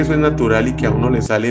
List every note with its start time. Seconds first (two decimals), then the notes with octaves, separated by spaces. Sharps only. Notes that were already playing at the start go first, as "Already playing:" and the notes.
Already playing: C2 C3 D#3
0.80 C2 C3 D#3